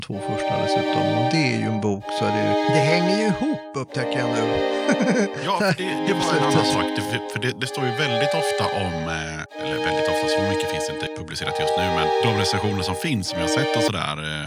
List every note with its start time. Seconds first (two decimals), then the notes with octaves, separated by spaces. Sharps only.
0.18 D#4 G4 D5 G5
2.05 D#4 G#4 D#5 G#5
3.92 A#3 D4 G4 C5 D#5
5.80 C4 D#4 G#4
7.67 G#4 D5 G5
9.55 D#4 A#4 D#5 G#5
11.42 G4 A#4 D#5 G#5
13.29 D#4 A#4 D5 G5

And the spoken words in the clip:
två första dessutom. Och det är ju en bok så det, det hänger ju ihop upptäcker jag nu. Ja, för det, det var en annan sak. Det, för det, det står ju väldigt ofta om, eh, eller väldigt ofta, så mycket finns inte publicerat just nu, men de recensioner som finns som jag har sett och sådär